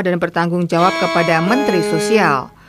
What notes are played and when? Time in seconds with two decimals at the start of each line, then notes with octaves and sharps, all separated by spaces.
0.78 E4 C#6
1.46 G#3 G#5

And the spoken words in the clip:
dan bertanggung jawab kepada Menteri Sosial.